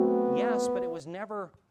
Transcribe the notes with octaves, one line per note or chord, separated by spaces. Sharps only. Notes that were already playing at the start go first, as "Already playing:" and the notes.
Already playing: F#3 A3 B3 C4 F#4